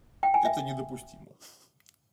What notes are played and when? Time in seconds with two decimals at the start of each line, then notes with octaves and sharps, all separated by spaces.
0.23 G5
0.34 G#5
0.45 E5